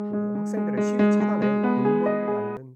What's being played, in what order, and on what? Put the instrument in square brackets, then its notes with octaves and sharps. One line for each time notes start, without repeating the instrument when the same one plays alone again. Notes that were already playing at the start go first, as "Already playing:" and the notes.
Already playing: [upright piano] G#3
G#3
G#3
G#3
G#3
G#3
G#3
G#3
B3
G#4
D#5
G#4